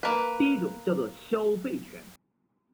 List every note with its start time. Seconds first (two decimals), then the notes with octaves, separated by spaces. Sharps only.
0.03 A#3 B4